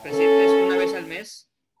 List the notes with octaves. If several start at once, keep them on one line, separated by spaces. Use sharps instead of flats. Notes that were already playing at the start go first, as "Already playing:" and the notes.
C#4 A4